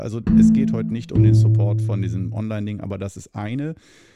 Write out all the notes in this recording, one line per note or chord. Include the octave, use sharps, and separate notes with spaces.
E3 A3
A2